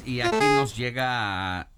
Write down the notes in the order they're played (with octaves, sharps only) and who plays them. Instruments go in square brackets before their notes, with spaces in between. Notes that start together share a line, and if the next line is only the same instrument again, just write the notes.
[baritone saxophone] F4
A3
G#4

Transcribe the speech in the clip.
y aquí nos llega